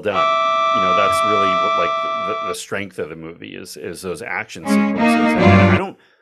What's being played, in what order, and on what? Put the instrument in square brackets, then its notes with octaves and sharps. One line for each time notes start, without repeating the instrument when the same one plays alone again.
[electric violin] E5 D6
[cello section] G#3 C#4
A#3 D#4
G2 F#3 G3 F4 D5